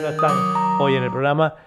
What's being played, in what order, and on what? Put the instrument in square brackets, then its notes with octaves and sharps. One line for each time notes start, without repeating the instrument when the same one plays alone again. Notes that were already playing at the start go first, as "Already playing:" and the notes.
Already playing: [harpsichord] D#3 D4
[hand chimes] D#6
[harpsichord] F#3 [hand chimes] D6
[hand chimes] A#5